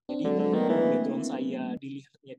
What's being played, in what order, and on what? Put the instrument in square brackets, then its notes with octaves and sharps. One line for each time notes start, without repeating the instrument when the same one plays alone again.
[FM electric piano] C4 D4
[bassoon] D3 [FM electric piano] F#3 G#3
[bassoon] D3 [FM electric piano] F#3 G#3
[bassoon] D#3 [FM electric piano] A3 B3
[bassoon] E3 [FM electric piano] G#3 A#3